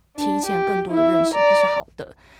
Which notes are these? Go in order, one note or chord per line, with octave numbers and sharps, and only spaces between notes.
D4
G4
E4 E5
D5 A#5